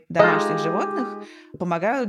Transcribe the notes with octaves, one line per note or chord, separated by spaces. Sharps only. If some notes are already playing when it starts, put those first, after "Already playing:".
G#3 D#4 F4 G4 A4 D#5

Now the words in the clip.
домашних животных, помогают,